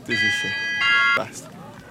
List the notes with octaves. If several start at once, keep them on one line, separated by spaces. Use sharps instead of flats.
G#6 B6 D#7 G7
C#6 F6 G#6 C7 F7